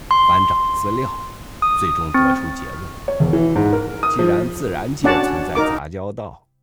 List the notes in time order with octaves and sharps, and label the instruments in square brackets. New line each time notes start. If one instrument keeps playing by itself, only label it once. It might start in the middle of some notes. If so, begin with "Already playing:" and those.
[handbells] C6
D#6
C4
[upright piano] C#5
E1
E3
G#2
A#4
D#6
F3
[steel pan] C#4 D4 F#4 D5 F#5 A5
D#4 A#4 D6